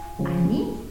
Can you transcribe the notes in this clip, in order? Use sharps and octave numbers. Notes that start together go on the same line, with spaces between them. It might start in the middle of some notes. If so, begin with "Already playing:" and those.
Already playing: G#5
C#3 F3
C#2